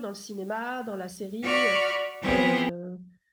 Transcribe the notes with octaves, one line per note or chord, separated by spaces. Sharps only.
F#4 D5 B5 C#6 F6
E3 B3 C4 G#4 A#4 C5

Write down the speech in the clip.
dans le cinéma, dans la série. Euh,